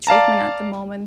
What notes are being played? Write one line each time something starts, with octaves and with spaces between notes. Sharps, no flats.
D5 F5 A5 A#5